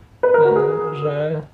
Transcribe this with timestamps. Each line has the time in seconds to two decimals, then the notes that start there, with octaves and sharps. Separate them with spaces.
0.23 B4
0.34 A#4
0.45 F#4
0.56 G#4